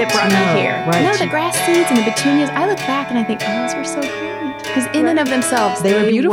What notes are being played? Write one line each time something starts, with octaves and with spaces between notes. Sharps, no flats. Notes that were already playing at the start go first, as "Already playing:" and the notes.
Already playing: B2 A3
G#4
B2 A3 F#4
B2 A3
D3 F#3 A3 E4
D4
A3
D3 F#3 A3 C#4
D3 F#3 A3
D3 F#3 A3 E4
A2 G#3 D4
A2 G#3
A2 G#3 E4
E4
B3
A2 G#3